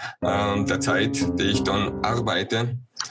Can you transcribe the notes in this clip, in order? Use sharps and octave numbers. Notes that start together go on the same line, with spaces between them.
F2 C5 D#5
C#3
C#3
F2
C2
G3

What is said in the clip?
äh, der Zeit, die ich dann arbeite,